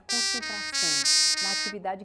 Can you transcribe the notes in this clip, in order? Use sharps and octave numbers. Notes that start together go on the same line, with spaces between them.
G4
D#4
C#4
D#4
D#4